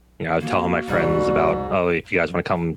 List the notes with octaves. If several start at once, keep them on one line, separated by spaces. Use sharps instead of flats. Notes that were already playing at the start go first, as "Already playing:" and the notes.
A#3 F#4
F1 C#2 G#2 G3 F#4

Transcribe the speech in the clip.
you know, I was telling my friends about, oh, if you guys want to come